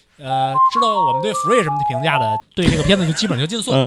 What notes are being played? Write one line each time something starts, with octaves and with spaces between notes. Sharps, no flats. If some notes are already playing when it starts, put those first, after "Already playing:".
G5
C6
C#6
A#5
C5
D6
G#5
E5
A5